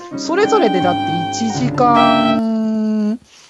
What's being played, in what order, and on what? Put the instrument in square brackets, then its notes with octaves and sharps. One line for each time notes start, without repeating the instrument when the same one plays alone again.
[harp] G3 C#4 D#4
[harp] G#3 D4 D#4 [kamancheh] G5
[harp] G#1 C#6
C#2 D3
[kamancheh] E5 G5